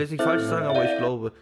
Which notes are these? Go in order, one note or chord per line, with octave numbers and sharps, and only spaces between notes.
C4 E4 A4 C5 E5
E5
D5 F5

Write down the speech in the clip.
jetzt nichts falsch sagen, aber ich glaube,